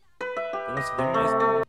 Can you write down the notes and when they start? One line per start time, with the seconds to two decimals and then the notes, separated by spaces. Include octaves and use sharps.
0.21 B4
0.37 E5
0.53 G4
0.77 D#5
0.99 C3
1.14 A3
1.40 A3